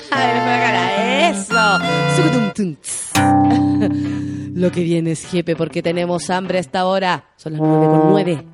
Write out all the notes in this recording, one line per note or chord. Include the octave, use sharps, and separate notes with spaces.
B2 F4 A4 F5
G3
F2 F6
D3 B4 F5
G2 C3
D#3